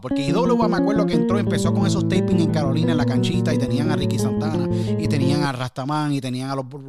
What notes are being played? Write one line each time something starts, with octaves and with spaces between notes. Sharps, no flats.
C#4
F3
A#3
F3
C#4
F3
A#3
A2
G3
A2
E3
A2
G3
A2
E3
A#2
B3
A#2
F#3
A#2
B3
A#2
F#3
A2
G#3
A2
F3
A2
G#3
A2
F3